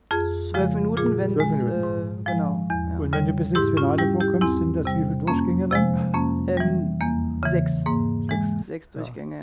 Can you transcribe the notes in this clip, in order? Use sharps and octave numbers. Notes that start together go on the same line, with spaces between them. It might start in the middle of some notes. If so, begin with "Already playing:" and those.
F2 F4 G#4
C#3 F3 G#3
A#2 F4 G#4
G#3
G#2
F3 G#3
E2
C#3 G3
G#2 E4 G4
C#4 F4
G3 E4 G4
E4 G4
E2 C4 E4
C3 G3
F2 A#3 C#4
C3 F3 G#3
F2 A#3 C#4
E3 G3
E2 A#3
C#3 E3
G#2 A#3
E3 G#3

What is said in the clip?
Zwölf Minuten, wenn es, äh, genau. Ja. Und wenn du bis ins Finale vorkommst, sind das wie viele Durchgänge dann? Ähm, sechs. Sechs? Sechs Durchgänge, ja.